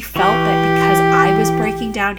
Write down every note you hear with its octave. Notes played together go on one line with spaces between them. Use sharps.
E3 G4 C#6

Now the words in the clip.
felt that because i was breaking down